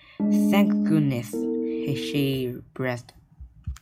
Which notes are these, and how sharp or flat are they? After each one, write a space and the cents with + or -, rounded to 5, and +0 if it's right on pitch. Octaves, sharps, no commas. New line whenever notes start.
G#3 +0 D4 -20
B3 -5 E4 -35 A4 +45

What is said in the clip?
Thank goodness, she breathed.